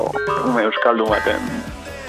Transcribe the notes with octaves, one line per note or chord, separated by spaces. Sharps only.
G#4 F6 G6
G4 D5 B5 C6 D6 D#6
C5 D5 C6 A6 A#6
A5 D#6 G6 G#6 A#6 B6